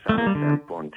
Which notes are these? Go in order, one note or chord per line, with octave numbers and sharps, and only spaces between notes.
A3
A#3
G3
D3